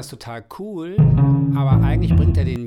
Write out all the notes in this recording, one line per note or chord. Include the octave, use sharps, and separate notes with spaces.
G#1 C3 D#3
C#3
A1 A2 E3
F#1 E2